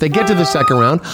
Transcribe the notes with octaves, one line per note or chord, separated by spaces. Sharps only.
G4 E5
D#6